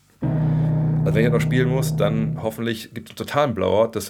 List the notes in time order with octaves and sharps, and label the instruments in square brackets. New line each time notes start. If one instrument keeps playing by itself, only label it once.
[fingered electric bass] C2 B2 D#3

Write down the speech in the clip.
also wenn ich halt noch spielen muss, dann hoffentlich gibt es einen totalen Blowout, dass